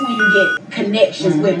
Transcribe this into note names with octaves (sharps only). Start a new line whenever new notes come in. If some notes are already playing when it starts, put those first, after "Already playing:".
Already playing: D#6
F#6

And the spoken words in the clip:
when you get connections with mm-hmm.